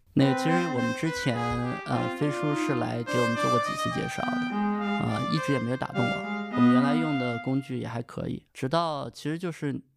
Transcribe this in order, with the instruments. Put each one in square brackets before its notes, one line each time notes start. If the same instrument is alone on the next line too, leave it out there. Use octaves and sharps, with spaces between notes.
[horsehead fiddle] C4 [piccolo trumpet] B4
[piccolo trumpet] C5
C5
B4
G#4
G4
[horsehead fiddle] C4 [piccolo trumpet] F4
[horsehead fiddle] D4 [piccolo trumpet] F4
[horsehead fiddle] D#4
[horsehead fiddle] D4 [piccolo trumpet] C5
[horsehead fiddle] D4 [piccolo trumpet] D5
[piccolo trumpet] D#5
G5
[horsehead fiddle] B3
G#3
[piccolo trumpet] F5
D5
C5
[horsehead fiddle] G3 [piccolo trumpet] F5
[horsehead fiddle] G#3 [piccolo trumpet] F5
[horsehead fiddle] B3 [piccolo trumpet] D#5
[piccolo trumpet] F5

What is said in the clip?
那其实我们之前呃飞书是来给我们做过几次介绍的，啊，一直也没有打动我。我们原来用的工具也还可以，直到其实就是